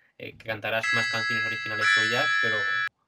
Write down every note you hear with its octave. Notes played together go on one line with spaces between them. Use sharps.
E6 G#6 B6 C7 E7
E6 F#6 G#6 A6 B6 D7